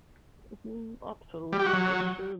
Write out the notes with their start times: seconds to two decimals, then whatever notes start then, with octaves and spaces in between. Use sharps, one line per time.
1.53 G3
1.60 G4
1.66 F#4
1.73 F#3